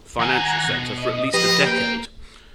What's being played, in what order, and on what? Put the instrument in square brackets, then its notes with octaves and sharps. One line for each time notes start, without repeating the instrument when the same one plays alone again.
[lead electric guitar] D#3 G#5 [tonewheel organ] F#5 A#5 G#6
[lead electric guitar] B2
[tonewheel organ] D#5
[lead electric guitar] F3 [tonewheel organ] G4 B4 [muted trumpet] D#5
[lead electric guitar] A#3 [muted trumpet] G5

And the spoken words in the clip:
financial centre, for at least a decade.